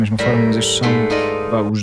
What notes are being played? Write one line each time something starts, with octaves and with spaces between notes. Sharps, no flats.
A2 G3 A#4 E5
G#2 A3 A4 B4 C6
D#4 F4 D5 D#5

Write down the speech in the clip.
mesma forma, mas estes são vá, os